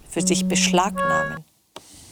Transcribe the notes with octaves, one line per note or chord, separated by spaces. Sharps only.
F#3
C#5 F6